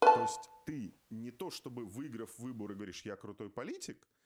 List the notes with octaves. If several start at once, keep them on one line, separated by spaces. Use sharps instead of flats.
B4 A5